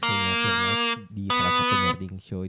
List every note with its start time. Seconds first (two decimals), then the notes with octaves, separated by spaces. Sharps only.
0.03 A#3
1.30 B3